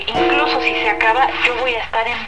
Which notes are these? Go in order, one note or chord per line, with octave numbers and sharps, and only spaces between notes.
E4 F4 A#4 C5 E5 F#5